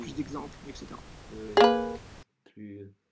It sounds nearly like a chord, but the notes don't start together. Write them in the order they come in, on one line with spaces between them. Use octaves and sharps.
G#4 A#3 B4